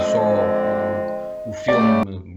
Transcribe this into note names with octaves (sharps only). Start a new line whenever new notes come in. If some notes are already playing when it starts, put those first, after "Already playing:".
Already playing: D3 F3 G#3 C4 D#5
C#3 F#3 A3 D5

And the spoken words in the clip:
só o, o filme